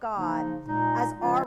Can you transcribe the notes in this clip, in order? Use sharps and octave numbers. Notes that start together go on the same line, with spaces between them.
C#3 F3 A#3 D#4
A#2 G#3 D#4
C#3 F3 G#3 C#4 F4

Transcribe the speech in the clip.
God as our